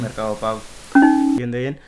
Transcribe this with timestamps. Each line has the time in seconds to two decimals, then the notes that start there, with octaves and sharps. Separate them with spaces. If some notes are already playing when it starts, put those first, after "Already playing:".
0.95 C#4
1.02 D#4